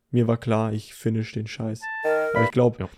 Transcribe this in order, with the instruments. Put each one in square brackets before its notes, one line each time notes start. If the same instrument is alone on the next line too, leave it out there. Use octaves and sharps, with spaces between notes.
[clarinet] A5
[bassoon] D#3 [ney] A#4
[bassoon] G2 [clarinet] B5